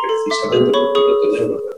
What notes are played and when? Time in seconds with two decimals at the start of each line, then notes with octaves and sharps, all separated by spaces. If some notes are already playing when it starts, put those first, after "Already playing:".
Already playing: A#5 C6
0.09 A4
0.30 E5 C6 D6
0.53 G#4
0.74 C#5 B5 C#6
0.95 G#4 C#6 D#6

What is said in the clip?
precisamente porque no tenemos